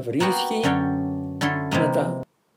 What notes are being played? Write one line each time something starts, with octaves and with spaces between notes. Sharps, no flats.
A#3 B3 F#4 G4
F#2 D3 C#4 D4 G5
D3 C#4 E4 A4 C6
C3 E3 G#3 A#3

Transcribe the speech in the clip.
βρίσκει, να τα